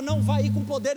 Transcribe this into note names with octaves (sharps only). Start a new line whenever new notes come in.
G#2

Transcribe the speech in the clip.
não vai ir com poder